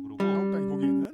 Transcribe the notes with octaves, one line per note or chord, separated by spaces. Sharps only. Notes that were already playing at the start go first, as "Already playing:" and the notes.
Already playing: C#4
G3
C#4